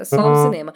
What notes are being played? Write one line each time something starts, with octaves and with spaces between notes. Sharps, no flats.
C#3
G#3
D3